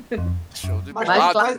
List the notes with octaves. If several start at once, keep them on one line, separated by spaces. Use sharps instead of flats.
F2
F#2